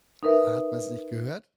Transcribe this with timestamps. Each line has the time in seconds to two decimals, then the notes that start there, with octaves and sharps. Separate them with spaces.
0.23 D#4 A#4 B4 E5